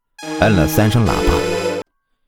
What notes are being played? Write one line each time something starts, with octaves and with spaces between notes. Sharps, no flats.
D#3 G#5
G2 F3 A4 B4 D#7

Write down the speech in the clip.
摁了三声喇叭。